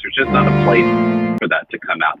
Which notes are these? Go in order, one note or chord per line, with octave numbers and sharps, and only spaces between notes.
D2 D3 G3 F4
A#2 F3 A3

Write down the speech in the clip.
There's just not a place for that to come out.